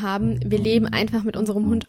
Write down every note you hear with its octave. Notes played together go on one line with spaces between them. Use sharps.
C2 B2
D#1 A1 A3 B3
G3
F2 G3 C#4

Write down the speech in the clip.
haben. Wir leben einfach mit unserem Hund